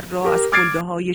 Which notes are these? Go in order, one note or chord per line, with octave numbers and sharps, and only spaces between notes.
G4 A#4
D6 F6 G#6 A6 C7 D7